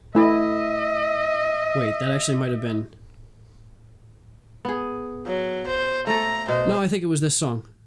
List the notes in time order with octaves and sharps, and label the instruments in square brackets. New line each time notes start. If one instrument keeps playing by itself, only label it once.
[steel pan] A3 E4 [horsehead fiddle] D#5 E5
[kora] B3 G#4
[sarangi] F#3
C5
[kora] A3 A4 [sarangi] A#5
[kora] B2 [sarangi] C5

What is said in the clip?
Wait, that actually might have been. No, I think it was this song.